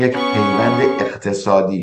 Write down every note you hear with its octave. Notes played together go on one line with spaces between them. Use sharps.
B3 C#4 C#6